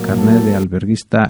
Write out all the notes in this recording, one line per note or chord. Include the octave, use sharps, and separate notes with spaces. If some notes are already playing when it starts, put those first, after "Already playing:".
Already playing: A2 F#3 A#3
A4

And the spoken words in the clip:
carnet de alberguista